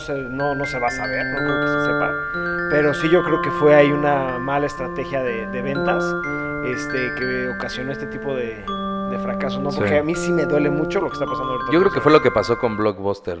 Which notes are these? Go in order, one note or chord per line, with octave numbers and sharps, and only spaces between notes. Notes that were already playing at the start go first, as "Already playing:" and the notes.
Already playing: F6
D3 G6
C7
C3 A6
G6
A6
G6
D3 F6
D6
F6
D6
F6
F3 F6
G6
A6
A6
F3 G6
D6
C6
C6
D6
A6
A6
F3
G3 G6
F3 F6
D6
F6
D3 C7
D3 A6
G6
A6
G3 G6
A3
G3 D6
F3 F6
D3 D6
C6
D6
C3 G6
G6
F6
C3 C7